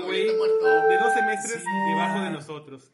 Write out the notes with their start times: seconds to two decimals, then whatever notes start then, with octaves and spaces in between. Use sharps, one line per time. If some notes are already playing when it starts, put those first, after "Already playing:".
0.10 A4
0.65 G5
1.67 G3 A#5